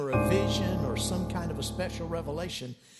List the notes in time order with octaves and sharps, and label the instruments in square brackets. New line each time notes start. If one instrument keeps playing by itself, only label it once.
[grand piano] D1 G#2 D4 C5 D6 D#7